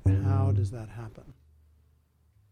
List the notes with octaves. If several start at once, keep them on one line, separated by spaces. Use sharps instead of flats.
G2